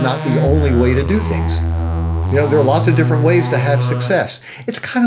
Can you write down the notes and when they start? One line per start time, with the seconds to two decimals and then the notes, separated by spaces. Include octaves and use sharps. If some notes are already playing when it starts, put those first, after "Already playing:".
Already playing: D#3
0.47 E2
1.06 E2
2.25 F#2
2.40 G#2
2.55 A2
2.70 A2
2.85 B2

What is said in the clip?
not the only way to do things. You know, there are lots of different ways to have success. It's kind